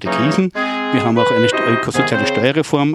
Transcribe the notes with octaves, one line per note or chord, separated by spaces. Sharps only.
C#3 E3 F#3 A#3 C#4 D#4
G#3 C4 G#4
B4
C3 D#4 E4 F#4 C5 D#5
G#2 C3 D#3 B3 G#4
C#3 C4 C5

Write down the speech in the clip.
der Krisen. Wir haben auch eine ökosoziale Steuerreform